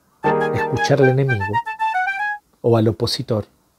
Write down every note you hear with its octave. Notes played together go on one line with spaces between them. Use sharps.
D#3 G3 A#3 D#4 G#4 A5
G#5
A5
G#5
G5
G5
A5
A#5
A5
A5
F#5
G5
G#5